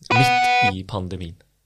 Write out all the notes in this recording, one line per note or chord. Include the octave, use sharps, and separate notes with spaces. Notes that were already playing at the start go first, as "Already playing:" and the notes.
B4 F#5